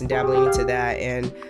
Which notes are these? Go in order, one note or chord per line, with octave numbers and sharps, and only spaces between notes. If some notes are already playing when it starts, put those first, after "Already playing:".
G#4
G4
G4
F5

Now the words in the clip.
and dabbling into that. And